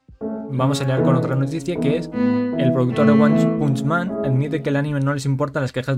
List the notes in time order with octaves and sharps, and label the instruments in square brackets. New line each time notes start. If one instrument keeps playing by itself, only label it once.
[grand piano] A3 C#4
[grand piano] C#3 [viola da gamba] C#4
[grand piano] E3 B3 D#4 A4
C#3
E3 B3 D#4 A4
[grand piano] A2 [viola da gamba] B3
[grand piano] E3 B3 E4
[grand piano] A2 [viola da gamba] A3
[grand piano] E3 B3 E4
C#3
G#3 C#4 E4 G#4
C#3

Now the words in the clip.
Vamos a leer con otra noticia que es el productor de One Punch Man admite que el anime no les importa las quejas